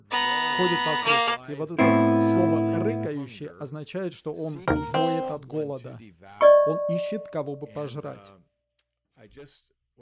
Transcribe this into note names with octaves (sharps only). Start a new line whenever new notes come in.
B3 A#5
A#3
A2 B3 C4 E4
D#2 C3 A#4
C4
D5 D#5 C#6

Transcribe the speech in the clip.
ходит вокруг. И вот это слово «рыкающий» означает, что он воет от голода. Он ищет кого бы пожрать.